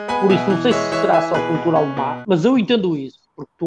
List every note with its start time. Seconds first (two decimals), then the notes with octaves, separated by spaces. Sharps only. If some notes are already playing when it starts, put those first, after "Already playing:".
Already playing: G#3
0.08 B3 G#5 B5
0.29 B2 E5 G#5
0.50 E3
0.71 G#3 C#5 E5
0.92 E3 C#5 E5
1.13 E3 E5 G#5
1.34 B2 G#4 B4
1.55 B2
1.76 C#4
1.97 B2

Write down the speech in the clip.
Por isso, não sei se será só cultura alemã, mas eu entendo isso, porque tu